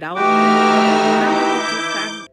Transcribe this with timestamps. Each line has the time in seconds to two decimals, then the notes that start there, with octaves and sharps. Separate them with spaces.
0.16 E3 A3 D#4 F#4 G4 E5 D6 F6
1.16 E4 D6 G6